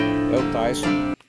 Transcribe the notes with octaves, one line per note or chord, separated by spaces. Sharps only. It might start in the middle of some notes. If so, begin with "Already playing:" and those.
Already playing: A2 F3 A3 D4 D#5 G5
D3 G3 A#3
C3 G3 D4 D5 F5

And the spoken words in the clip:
é o Tyson,